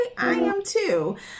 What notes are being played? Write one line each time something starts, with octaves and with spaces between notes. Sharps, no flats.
B3 E4 F4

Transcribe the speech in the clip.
I am too.